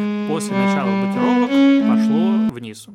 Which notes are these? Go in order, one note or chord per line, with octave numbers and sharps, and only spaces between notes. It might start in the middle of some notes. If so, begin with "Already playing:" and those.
Already playing: G#3
G3
G3
B3
C#4
A3